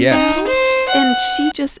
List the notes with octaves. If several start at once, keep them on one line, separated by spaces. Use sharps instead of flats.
D#4
C5
F#5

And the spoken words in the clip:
yes. know? And she just